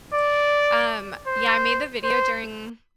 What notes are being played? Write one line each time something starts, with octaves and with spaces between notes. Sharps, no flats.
D5
C5
C5